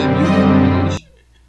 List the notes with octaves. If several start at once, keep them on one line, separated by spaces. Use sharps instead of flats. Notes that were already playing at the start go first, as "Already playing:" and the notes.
Already playing: F#2 D3 G3 C4
D#5